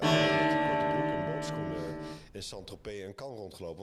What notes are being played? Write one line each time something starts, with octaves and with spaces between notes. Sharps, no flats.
D#2 D3 A3